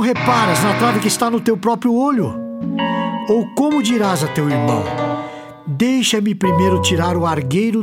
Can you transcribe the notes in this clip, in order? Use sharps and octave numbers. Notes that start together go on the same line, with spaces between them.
B2 D#3
A#3 C#5
F3 A3 C#4
C#5 A#5 B5
C5
G#4
C3
B4
D3
D#3
B2
D4
F#2 B4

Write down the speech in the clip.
reparas na trave que está no teu próprio olho? Ou como dirás a teu irmão: Deixa-me primeiro tirar o argueiro